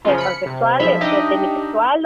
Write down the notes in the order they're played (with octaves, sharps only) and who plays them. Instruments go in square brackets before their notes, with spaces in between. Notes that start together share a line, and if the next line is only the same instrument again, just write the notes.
[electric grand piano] F#2 C#3 [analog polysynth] F3 C#4 F4
[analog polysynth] B5 C#7 [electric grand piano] F6
[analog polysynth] C3
[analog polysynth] B1 F3 E5 [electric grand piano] G#4 B5
[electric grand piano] D4 D#4 E5 [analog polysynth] G4 D#5